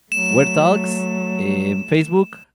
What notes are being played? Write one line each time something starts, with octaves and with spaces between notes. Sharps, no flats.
F#3 A3 E7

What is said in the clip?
Where Talks en Facebook.